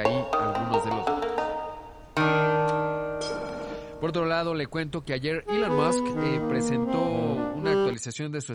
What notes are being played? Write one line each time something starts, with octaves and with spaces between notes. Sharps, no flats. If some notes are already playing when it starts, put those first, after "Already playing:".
C#5
D#3
C4
A#4
F#4
D3
A#3
D#4
D#3 D4
G#4
B3
D#3
A#3
C4
A#2
D4
G3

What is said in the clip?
ahí algunos de los datos. Por otro lado, le cuento que ayer Elon Musk eh, presentó una actualización de su